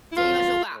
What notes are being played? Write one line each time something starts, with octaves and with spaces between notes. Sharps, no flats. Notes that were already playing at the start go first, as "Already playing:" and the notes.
E4
F2 D3 F#3 F4